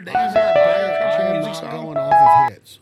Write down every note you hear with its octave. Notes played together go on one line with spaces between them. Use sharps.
F#5
E5
D5
E5
G#5
B5